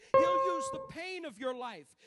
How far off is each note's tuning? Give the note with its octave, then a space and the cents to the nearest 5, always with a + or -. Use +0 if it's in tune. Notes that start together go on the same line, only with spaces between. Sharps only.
C5 +40